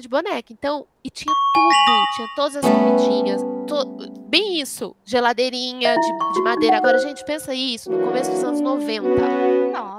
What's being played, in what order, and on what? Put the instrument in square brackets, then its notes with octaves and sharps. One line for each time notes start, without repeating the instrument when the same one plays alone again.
[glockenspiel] C#6
G#5
A#6 B6 F7 F#7
D#6 A#6
[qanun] G3 A3 B3 C#4
[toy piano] E5
E4
C#6
F#4
D#4
F#5
C5
[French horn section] E3 F#3 A#3 D4 F#4
D4
B3 C#4 F#4